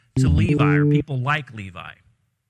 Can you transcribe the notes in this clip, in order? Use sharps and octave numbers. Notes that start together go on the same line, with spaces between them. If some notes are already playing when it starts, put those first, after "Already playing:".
C3
E2
G#2
D3
D3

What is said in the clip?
to Levi or people like Levi.